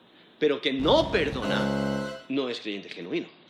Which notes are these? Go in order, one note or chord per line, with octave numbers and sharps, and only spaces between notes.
G1 C2 F#2
C#2 C5 E5 F#6